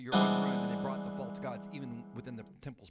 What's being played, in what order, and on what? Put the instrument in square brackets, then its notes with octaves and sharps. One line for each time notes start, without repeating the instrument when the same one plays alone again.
[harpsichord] E3 G3 G#3 B3 C4 D4